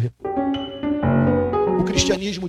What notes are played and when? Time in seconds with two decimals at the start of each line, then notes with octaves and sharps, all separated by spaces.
0.25 G4
0.37 C#4
0.54 F#7
0.83 D4
1.03 F#1
1.27 B3
1.53 G#4
1.67 F#3
1.95 C#4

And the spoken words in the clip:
República. O cristianismo